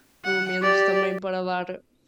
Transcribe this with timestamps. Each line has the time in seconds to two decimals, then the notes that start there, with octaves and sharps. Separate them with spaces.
0.25 F#5
0.62 G4 D5